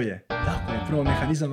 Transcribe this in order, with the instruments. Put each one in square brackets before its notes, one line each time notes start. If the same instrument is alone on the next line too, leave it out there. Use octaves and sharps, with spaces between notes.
[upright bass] B2 [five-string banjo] A#3 D4 G4 A#4
[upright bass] F#2
F2
[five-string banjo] F#3 A#3 D4
[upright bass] F#2 [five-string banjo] E3 G#3 B3 E4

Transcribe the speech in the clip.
je, tako je. Prvo mehanizam,